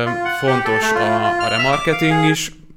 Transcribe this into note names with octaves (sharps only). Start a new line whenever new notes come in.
F4
F#5
G4
A4
A3
F4
F4
F6
E5
D6
F5
G#4